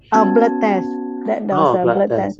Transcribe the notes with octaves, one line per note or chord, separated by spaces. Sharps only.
B3 C#4 F#4 A5 G#6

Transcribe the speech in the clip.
a blood test. That, that Oh, was a blood blood test.